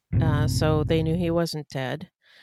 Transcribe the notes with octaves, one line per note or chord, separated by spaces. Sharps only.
A#1 F#2 A2 C3